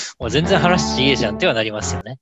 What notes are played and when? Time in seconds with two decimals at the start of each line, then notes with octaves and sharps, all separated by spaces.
0.22 E2
0.44 D2 G3 A3
1.82 F2 C#3 F#3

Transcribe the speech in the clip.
もう全然話ちげえじゃんってはなりますよね。